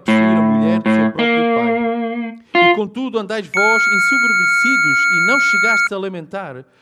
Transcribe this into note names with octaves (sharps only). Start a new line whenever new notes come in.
A2
A2
A#3
F4
F6 C#7